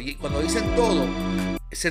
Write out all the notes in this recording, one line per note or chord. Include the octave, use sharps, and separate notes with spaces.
F#2 E4 D6